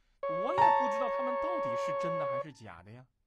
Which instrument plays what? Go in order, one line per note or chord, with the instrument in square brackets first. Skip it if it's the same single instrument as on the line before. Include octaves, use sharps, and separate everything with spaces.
[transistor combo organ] C#5
[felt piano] A5 A#5